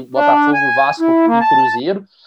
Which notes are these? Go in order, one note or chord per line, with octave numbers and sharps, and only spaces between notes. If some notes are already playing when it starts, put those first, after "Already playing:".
D4
G#5
E4
A#3
A5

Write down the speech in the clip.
Botafogo, Vasco e Cruzeiro.